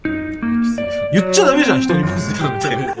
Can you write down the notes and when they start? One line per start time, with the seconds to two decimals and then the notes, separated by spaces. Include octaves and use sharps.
0.05 D#4
0.42 A#3
0.78 D5
1.18 F#3
1.53 C4
1.90 F3
2.03 F#2
2.18 G#3
2.41 G4